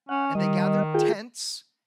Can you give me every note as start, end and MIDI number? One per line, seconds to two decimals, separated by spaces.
0.09 0.35 61
0.09 0.25 78
0.35 1.11 51
0.35 0.83 55
0.35 0.83 75
0.94 1.12 65
0.94 1.12 68
0.94 1.12 79